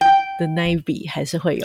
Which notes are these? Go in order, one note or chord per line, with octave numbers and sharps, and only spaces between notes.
G5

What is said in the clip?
的那一笔，还是会有。